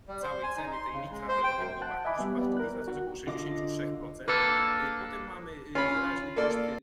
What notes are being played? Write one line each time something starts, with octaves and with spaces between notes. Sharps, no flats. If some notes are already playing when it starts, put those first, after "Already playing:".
G3
C5
G#5
D#4
C6
C#3
G#3
C5
G5
F#2
F#5 A5 F#6
D#5 E5 G#5 B5 D6
G3 B3
B3 G4 D5
A#4 F#6
F#4
D3 F4 D#5 D6
A#3 D4 A4 B4
C#4 F4 B5
A#3 A4 D5